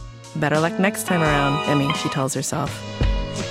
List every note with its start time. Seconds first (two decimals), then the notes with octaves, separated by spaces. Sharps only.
0.66 A3
1.08 G#3 F#4 A#4 B5 D#6
1.90 B3 D#5 C6